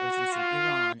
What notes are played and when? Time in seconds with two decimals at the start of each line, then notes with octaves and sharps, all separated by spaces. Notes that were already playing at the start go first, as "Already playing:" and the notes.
Already playing: F#4
0.32 F4